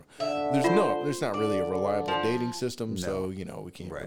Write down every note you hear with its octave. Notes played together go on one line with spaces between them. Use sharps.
D3 E5
F4 C5
D3 D5
F3